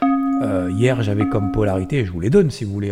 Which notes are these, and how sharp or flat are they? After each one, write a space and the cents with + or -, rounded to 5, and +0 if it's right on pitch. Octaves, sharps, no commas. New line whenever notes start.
C#4 -35
C#4 -5